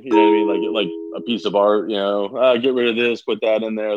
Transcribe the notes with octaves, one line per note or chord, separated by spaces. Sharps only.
E4 G#4 A#5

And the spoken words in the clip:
You know what I mean? Like like a piece of art. You know, uh, get rid of this, put that in there.